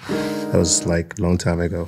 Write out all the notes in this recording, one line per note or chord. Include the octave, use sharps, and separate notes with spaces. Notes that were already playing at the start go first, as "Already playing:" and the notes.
D3 G#3 D#4 A#4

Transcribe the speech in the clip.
That was like a long time ago.